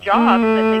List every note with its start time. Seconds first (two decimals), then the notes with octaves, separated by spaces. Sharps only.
0.13 A#3
0.43 A3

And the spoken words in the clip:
jobs that they